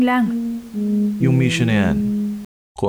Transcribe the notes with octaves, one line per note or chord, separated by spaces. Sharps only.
A#3
G#3
E3
G#3